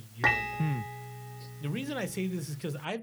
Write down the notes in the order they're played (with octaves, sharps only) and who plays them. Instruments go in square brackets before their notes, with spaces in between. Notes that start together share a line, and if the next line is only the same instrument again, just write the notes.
[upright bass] B1 B2 [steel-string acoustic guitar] G#4 [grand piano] A#6 B6 E7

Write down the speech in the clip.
year ago. Hmm. The reason I say this is because I've